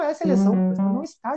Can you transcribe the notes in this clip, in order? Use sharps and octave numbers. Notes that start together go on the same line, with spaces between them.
F#3
G3
F#3
G3